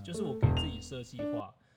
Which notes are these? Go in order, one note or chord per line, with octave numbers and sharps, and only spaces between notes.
A3
E1
F7
D4